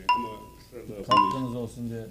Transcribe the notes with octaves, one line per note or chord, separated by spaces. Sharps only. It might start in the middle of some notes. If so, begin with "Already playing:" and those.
B5
C6
B5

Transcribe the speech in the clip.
ama ısrarla bunu, Katkınız olsun diye.